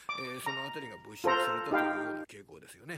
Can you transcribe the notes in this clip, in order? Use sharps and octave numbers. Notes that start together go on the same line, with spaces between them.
D6
A#5
F4 A4 C5 A#5
D#4 G4 F5 G5